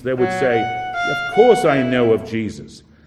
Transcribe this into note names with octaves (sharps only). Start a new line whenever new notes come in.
F#3
F#5
F5
F#5
E4